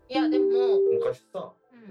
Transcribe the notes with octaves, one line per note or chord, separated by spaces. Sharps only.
D#4
G4
G4
G4
A#4